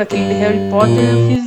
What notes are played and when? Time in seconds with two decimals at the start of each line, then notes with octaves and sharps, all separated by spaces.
0.11 G2
0.81 A#2
0.98 A#2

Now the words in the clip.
aquele Harry Potter eu fiz